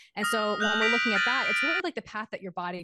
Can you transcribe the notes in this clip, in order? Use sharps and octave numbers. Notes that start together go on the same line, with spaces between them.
D#6 F6 A#6
F#6 G6 F7 F#7
A#6 B6 D7 F7
F6 G6 A6 A#6 D#7 F#7
D7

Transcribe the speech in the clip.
And so when we're looking at that, it's really like the path that your body